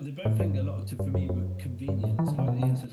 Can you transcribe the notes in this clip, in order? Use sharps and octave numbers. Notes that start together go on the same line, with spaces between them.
A2
G2
G2
F#2
F#2
G2
A2
E3
D3
C3
B2
C3